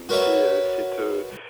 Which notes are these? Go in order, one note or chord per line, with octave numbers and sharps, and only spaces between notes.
F#4 A#4 B4 C#5 E5